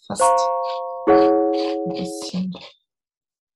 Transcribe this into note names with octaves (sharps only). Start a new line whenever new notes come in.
C5 F5 A#5 C#6
E4 G#4 C#5 F#5